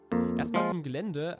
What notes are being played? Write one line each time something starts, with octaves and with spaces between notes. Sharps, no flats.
F2 A#3
F3 G#3 F4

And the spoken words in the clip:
Erstmal zum Gelände.